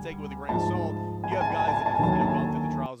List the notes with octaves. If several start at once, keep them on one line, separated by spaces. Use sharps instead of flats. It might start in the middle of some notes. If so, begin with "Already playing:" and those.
Already playing: D2 G3 G#5
G#2 F3 G#3 A5
G#5
A5
G#5
A5
G#5
A5
G#5
A5
G#5
D#2 D3 F#3 A5
G#5
A5
G#5